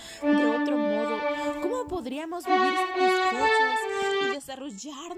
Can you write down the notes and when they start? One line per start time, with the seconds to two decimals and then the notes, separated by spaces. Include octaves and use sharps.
0.21 D4
0.67 D4
2.47 F#4
2.93 F#4
3.38 A4
3.83 G4